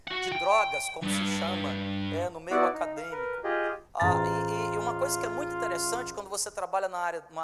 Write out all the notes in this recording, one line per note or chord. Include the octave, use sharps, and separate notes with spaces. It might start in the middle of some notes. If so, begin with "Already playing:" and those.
F#4 F#5
G5
G2
B3 E4 F#4 D5 F#5
D#4
F5
A#4 B4
F4 G4 G#4 D#5
A1 F4 G#4 C5 A#5 A6